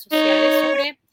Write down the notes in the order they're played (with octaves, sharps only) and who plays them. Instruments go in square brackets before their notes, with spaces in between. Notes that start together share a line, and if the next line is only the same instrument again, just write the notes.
[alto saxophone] D#4 [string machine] C#5